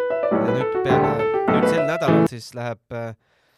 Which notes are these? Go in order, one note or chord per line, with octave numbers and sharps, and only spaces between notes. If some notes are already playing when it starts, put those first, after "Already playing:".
Already playing: B4
E5
D5
B1 A2 G3 C#5
B4
A4
F#4
E1 D2 D3 A3 G4
A4
A4
G4
B1 B2 A3 A4
B4
E5
C#3 E3 A3